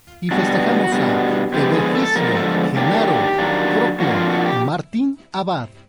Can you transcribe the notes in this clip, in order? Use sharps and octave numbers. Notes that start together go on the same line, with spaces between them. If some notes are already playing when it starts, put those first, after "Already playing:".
B2 G3 B3 D4 F#4
B2 G3 B3 D4
D3 F3 G#3 B3 G4
G#4
A4
D3 F3 G#3 B3 A#4
A4
D#3 F#3 A#3 D4 G4
D#3 F#3 A#3 D4
F2 D3 F3 A#3 F#4
F4
F#4
G4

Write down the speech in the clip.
y festejamos a Evergicio, Genaro, Proclo, Martín Abad,